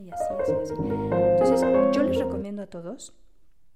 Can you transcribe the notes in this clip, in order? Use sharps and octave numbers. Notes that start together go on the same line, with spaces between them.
F5
D#5
C#5
C5
D#3 A#4
A#4
G#1
A#4
F3 C5
C4 G#4
A#4
C5
G#3 C#5
C5
F2
A#4